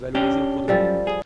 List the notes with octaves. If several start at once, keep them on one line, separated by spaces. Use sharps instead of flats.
C#4 D4 G4
F#2 F3 G3 A4
G#4